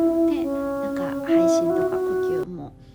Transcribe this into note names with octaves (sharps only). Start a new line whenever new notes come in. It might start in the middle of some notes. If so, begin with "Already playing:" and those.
Already playing: E4
C#4
E4
E4
F#4
F#4